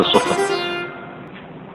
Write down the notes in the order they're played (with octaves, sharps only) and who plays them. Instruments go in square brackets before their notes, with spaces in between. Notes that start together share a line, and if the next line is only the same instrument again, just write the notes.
[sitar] F4
B4
F4
G4
F4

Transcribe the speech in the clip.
الصفة.